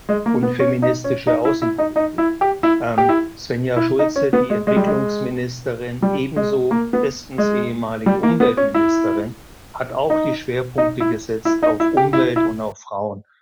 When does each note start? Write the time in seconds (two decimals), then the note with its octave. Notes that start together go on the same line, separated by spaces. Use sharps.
0.09 G#3
0.26 A#3
0.43 B3
0.60 C#4
0.82 D#4
1.04 C#4
1.27 D#4
1.45 E4
1.62 E4
1.78 D#4
1.96 D#4
2.18 E4
2.41 G4
2.63 E4
2.98 G4
3.09 E4
3.76 E4
3.99 D#4
4.16 C#4
4.33 B3
4.50 G#3
4.67 G#3
4.76 G3
4.87 G#3
6.02 G3
6.36 G#3
6.71 A#3
6.93 B3
7.38 G#3
8.06 G3
8.23 A#3
8.40 B3
8.57 C#4
8.74 E4
10.10 D#4
10.78 D#4
11.00 E4
11.45 E4
11.63 D#4
11.80 E4
11.97 G4
12.13 E4
12.36 E4